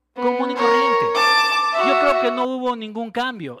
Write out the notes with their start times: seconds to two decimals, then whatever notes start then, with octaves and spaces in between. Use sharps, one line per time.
0.16 B3
0.56 A#4 C#5
1.15 A5 D6
1.72 F#4 E5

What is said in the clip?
común y corriente. Yo creo que no hubo ningún cambio.